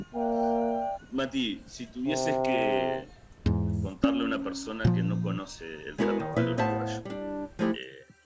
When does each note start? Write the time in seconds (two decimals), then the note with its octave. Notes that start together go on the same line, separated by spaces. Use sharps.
0.15 A#3 D5 E5 G5
2.07 C3
3.46 E2 G#2
4.04 C#4
4.85 A#2 F3
5.98 G#3 B3 E4 F#4 G4 A#4
6.20 D#3
6.36 B2 F3 A#3 E4 B4 E5
6.58 A2 B3 C5 E5 F5 A5
7.05 G3 D4
7.59 F3 G#3 A3 D#4 E4 G4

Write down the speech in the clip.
Mati, si tuvieses que contarle a una persona que no conoce el carnaval uruguayo, eh,